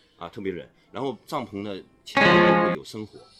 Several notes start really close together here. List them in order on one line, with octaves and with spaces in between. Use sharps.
C#4 G#3 F3